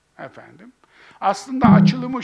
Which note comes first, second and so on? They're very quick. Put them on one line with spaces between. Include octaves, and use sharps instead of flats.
A#3 G3 E3